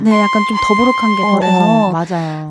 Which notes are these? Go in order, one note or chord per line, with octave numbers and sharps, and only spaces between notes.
C6
C6
A5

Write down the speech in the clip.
네, 약간 좀 더부룩한 게 어, 덜해서. 어, 맞아요.